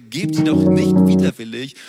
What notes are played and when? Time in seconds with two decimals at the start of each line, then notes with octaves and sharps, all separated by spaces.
0.23 D#3
0.38 D#3
0.52 F#2
0.66 F#3
0.82 F#3
0.96 F#2